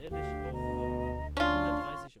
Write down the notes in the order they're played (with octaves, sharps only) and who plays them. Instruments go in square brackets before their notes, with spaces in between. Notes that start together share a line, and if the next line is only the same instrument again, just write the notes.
[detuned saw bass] D2 [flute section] G4 F5
[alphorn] B2 [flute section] D#5 A#5
[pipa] C#4 F4 [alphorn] D4 [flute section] C6 C#6